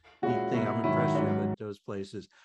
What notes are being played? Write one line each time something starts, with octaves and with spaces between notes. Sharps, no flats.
A#2 G#3 C#4 E4 F#4
B2 A#3 E4 F#4
G#2 D#3 F#3 E4
F#4
G#2 F#3 C#4 F#4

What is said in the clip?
neat thing. I'm impressed you have at those places.